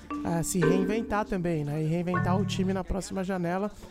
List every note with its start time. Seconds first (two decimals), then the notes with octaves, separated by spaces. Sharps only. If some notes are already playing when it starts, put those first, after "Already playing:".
0.11 D4
0.62 B3 C4 D4 G4 A4 A#4
2.14 A2 D3 F#3